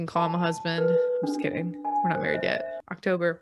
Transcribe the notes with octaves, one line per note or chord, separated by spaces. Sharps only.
A5
B4
D4
G#5
C5
E5